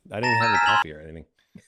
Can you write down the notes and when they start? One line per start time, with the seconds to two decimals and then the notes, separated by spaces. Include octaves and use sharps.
0.23 A5 A#5 A6 A#6 E7
0.41 E6 F6 G6 G#6 D#7
0.53 G#5 B6 E7
0.66 C6 C#6 E6 G#6 F7 F#7